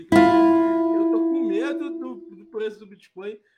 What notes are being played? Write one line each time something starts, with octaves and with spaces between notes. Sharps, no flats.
E4 F4